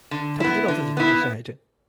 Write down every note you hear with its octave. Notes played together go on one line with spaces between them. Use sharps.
D3
B3 E4
D3
B3 E4